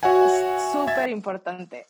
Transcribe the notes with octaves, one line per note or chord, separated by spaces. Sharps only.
F#4 C#5 E5 F#5 G#5
E5 G#6 A6